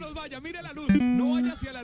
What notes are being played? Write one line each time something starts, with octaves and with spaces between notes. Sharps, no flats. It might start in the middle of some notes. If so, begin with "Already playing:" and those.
G3
D4
B3